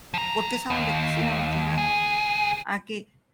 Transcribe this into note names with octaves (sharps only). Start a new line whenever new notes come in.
F3 A#5
D#2
C#2 G#4